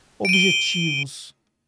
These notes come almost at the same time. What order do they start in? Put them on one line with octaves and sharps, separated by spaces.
D7 D#7 G7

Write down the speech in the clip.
objetivos.